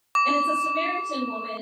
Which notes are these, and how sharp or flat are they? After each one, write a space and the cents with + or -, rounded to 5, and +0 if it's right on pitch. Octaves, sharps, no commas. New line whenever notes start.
D6 -30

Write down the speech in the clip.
And it's a Samaritan woman.